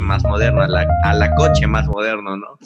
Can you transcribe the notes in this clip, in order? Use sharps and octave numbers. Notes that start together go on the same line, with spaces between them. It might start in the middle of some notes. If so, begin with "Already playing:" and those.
Already playing: C2 F2
A#2
D2 D#5
C3 D#5
D#3 D5
D#2 D#5
F2 F5
D#3
D#2 D#5
F5
D3
D#5
C2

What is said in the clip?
más moderno, a la, a la coche más moderno, ¿no?